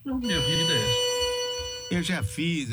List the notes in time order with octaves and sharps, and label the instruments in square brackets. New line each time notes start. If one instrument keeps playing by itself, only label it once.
[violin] B4 F#6